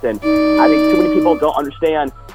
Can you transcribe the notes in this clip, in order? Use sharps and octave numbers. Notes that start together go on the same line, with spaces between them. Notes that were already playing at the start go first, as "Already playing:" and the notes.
D#4 D5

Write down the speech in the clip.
And I think too many people don't understand